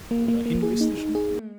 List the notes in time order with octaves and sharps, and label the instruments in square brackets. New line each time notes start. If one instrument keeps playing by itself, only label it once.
[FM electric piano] A#3
A#3
A#3
G#4
D#4
D#4
G#4